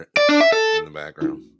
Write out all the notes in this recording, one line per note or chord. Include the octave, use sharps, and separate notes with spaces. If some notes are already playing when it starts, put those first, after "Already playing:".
D5
D4
E5
A4